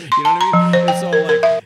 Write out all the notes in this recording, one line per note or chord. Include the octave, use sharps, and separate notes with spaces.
C6
A5
A#5
F3
C5
G5
A#4
A#4
E5